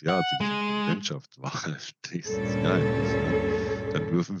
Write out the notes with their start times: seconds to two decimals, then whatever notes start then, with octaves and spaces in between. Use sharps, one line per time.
0.09 F#5
0.41 G#3
2.28 D2 G2 A#2 G3 C#4 A4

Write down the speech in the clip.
Jahr, zu diesen Präsidentschaftswahlen nächstes Jahr in Russland, dann dürfen